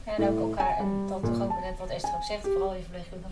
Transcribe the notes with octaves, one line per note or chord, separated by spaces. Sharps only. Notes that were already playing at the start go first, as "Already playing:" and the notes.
A2
G#5
G3
A#2
A5
G#5
G4